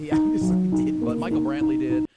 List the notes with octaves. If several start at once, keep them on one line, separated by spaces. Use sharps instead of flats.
D#4
F#3
D#4
A#3
D#4
D#4
D#4